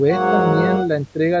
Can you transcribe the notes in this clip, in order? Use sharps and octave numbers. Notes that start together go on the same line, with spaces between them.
G#2 F#3 A#3 C#5 F#5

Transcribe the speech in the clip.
vez también la entrega